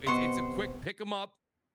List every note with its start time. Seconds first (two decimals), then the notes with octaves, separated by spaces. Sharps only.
0.07 C3 B3 C5 D#5 C6 C#6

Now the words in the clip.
It's it's a quick pick them up,